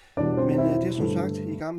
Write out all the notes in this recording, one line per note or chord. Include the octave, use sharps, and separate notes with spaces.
E2 B2 G3 D4 D5
C4 C5
E4 E5
G2 D3 A3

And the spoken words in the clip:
Men øh, det er som sagt i gang